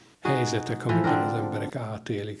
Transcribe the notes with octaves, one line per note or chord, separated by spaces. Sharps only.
D#4 F#4 G#4
E3 F3
D3 C4 D4 A#4